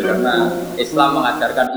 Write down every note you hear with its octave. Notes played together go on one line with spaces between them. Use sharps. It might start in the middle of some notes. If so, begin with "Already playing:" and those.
F#3
F3
D#3